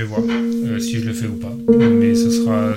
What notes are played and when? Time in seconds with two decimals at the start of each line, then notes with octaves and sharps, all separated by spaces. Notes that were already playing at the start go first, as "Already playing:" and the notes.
0.17 A#3
1.68 A#3